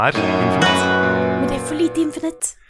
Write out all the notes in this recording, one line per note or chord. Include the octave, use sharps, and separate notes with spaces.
F#2 A2 D#4 D#7
F#4 B4
A#2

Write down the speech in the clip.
er. Infinite. Men det er for lite Infinite.